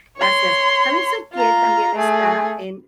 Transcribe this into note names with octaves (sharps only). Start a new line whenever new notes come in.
C#5 C6
F4 A#5
A3 G#4